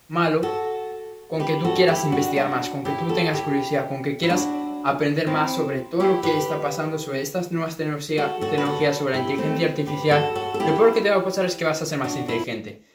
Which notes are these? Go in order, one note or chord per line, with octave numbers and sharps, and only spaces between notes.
F#4 A4
G4 B4
F#4 A4
E4 G4
D4 F#4
D4 F#4
E4 G4
F#4 A4
E4 G4
E4
D4 F#4
C4 E4
E4 G4
G4 B4
F#4 A4
F#4 A4
B4
F#4 A4
E4 G4
A3 C4
G4 B4
F#4 A4
F#4 A4
A4
E4 G4
D4 F#4
E4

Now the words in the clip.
malo con que tú quieras investigar más, con que tú tengas curiosidad, con que quieras aprender más sobre todo lo que está pasando, sobre estas nuevas tecnologías, sobre la inteligencia artificial. Lo peor que te va a pasar es que vas a ser más inteligente,